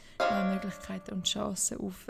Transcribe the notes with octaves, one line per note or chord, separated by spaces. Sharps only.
D4 C5 C#5 D#5 F5